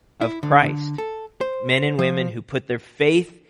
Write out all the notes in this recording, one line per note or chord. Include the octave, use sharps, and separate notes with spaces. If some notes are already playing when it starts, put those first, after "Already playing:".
E4
D3
A4
C5
F3